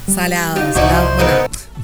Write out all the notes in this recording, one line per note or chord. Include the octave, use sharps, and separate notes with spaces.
G3
D#4 F4 G4
C2 F3 D#4 E4 F#4 D5
C5
C#3 B3 C4 D#4 A#4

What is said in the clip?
Salada, salada. Bueno,